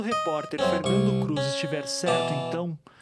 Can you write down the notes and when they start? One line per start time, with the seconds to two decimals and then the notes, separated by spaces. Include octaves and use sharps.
0.12 D#5
0.58 F#2 C4 C#4
0.84 C2 C#6
1.37 C#4
2.07 B2 E3 A5 D6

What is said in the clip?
repórter Fernando Cruz estiver certo, então,